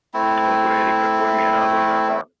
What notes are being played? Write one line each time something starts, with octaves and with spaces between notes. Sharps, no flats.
A3 C4 E4